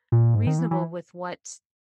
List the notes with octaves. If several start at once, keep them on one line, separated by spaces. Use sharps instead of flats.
A#2
G#2
D#3
E3
E3